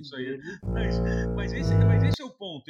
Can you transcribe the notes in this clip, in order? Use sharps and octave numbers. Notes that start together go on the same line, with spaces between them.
A#1
G#1 E3